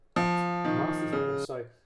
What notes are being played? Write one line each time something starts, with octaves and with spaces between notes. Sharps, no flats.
F3
D#3
C#3